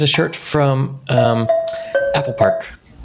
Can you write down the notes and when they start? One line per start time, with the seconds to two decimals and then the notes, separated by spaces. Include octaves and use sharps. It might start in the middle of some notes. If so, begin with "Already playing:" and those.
0.14 G#5
1.17 E5
1.49 E5
1.95 C#5
2.41 E5